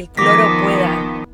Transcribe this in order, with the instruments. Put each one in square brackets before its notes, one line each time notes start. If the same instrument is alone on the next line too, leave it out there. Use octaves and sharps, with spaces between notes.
[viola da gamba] D#3 F3 B3 [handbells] D6 A#6 B6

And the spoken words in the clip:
el cloro pueda